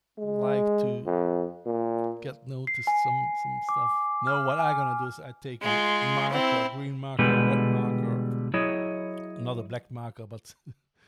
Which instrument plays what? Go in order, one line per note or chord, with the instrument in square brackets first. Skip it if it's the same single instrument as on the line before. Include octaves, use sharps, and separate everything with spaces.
[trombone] G#3
F2
A#2
[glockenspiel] C7
G#5
D6
F6
G#5
[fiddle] G#3 F4
C4 E4
[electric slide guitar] B2 D3 E3 G3 G#3 B4
F#3 E4 G#4 C#5 D#5